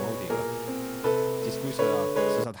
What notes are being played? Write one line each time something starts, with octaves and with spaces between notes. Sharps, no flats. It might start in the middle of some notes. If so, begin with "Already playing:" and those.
Already playing: B2 G3 F#4 G#4 B4 C#5
A#2 G#4 A#4
C4
C3 A4 B4
A3
D3 B4 C#5
G#3 B4 C#5